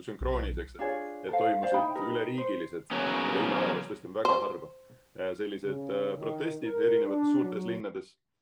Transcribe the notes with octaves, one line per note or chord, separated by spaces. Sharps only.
B1
D4 F4 G#4 C#5
A4 C5 F5
C5 D5 F5 G#5
D#4 E4 G5 B5
D#4 G4 A#4 B4
C5
C#3 F#3 A#3 B3 C#4
C5
C#3
D#3
A#4
D4
F#3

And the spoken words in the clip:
sünkroonis, eks, et, et toimusid üleriigilised mida Hiina ajaloos tõesti on väga harva. Äh, sellised äh, protestid erinevates suurtes linnades,